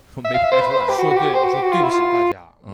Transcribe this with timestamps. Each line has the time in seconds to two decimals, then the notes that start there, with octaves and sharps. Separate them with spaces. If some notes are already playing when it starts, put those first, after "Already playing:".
0.25 E5
0.34 F5
0.44 E5
0.52 C5
0.61 B4
0.70 C5
0.79 B4
0.89 G4
0.98 F#4
1.10 F#4
1.16 G4
1.35 C5
1.44 F#4
1.54 G4
1.62 F#4
1.72 F4
1.83 E4
1.90 F4